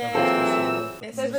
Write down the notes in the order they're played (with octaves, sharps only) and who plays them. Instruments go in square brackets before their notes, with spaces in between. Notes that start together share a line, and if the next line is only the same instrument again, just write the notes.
[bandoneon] E3 F#3 [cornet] C4 [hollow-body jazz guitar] F4 G#4 A4 [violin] E6